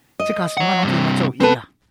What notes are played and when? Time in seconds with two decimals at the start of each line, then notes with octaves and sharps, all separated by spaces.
0.20 D#5
0.57 C#5 F#5
0.82 G2 C3
1.40 B3 C4 A4 B4 A5